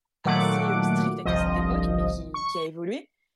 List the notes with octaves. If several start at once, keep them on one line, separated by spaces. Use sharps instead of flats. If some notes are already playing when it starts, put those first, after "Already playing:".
A#2 D#3 F#3 A3 F#5 D6
G1 C2 F3 D#5
C#6